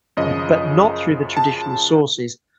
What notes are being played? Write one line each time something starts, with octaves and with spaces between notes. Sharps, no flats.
F#2 C#3 F3 D#5
A5